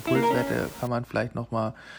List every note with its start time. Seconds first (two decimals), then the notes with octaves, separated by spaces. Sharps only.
0.07 E4
0.15 A#3
0.23 A#4
0.31 C#4